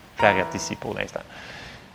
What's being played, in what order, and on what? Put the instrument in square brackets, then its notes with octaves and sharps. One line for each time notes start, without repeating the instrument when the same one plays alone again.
[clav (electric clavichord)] E3 A#4 [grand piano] A#5